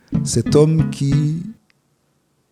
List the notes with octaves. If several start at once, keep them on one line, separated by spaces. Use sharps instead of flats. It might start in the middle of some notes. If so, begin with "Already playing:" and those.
C#3 E3 A3 C#4
C#3 G#3 B3
C#3 G#3 B3
C#3 E3 B3